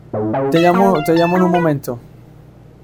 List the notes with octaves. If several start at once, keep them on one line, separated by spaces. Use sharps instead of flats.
A2
C#3
E5
A#3
F5
A5
E4
B4